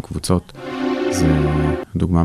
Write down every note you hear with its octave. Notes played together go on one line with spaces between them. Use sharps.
C4 D4 F4 F#4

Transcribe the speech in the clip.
קבוצות. זה דוגמה